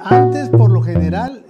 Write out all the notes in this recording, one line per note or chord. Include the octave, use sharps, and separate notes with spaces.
A#2 F#4
A#2
F2